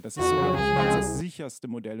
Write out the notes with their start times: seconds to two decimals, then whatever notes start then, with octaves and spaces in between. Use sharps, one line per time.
0.19 F2 F#4
0.38 C#3 F#3
0.57 C#2 G#4
0.76 C#3 F3 G#3 C4
0.94 C2